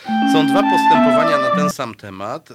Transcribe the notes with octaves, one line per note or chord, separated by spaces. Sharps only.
A3 G5
C#4
A5
B3 E5
D5
F#3